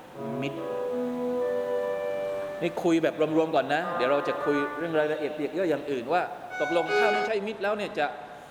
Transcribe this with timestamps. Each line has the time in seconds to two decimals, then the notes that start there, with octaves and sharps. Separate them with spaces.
0.14 C#3 E4
0.56 C#3 G3 G#4 B4
0.90 E3 B3
1.40 G2 D5
3.81 F3
4.38 D4
6.51 F#5
6.87 G#4 F#5